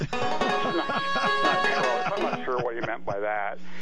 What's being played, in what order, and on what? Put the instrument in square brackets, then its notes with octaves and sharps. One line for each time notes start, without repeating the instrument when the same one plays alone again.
[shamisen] B3
C#4
D#4
F#4
[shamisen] G#4 [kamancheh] C#5
[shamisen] G#4
F#4
G#4
F#4
G#3
B3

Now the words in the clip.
it's not, not Charlotte. I'm not sure what he meant by that.